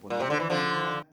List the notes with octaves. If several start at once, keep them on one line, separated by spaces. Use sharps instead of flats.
A#2
C3
D3
E3
D3 F3